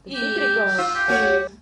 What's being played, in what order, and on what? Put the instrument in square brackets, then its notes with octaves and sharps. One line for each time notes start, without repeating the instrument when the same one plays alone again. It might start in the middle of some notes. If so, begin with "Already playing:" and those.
[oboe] G4
G4
[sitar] F4 [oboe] E6
[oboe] G4
[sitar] C#4 F#4 C#5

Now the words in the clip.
Y-. Sí,